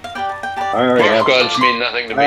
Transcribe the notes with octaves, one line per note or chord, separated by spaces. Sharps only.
F5
G4 B4 D5 G5
A5
G5
G4 B4 D5 A5
F4 A4 D5 B5
C6
F4 A4 D5 D6
D6
C6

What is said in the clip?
I already have. gods mean nothing to I me.